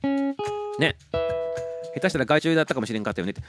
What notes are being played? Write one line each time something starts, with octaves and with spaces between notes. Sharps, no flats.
C#4
G#4
B4 E5